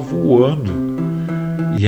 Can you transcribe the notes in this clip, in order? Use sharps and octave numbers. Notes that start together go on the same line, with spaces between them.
C3
C2
C3
E3
E3
E3